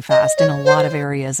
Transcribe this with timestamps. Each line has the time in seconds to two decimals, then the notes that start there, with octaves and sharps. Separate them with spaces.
0.10 D#5
0.38 C#5
0.65 C5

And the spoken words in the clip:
fast in a lot of areas